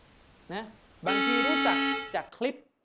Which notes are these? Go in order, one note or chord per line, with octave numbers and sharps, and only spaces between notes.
C#4 A4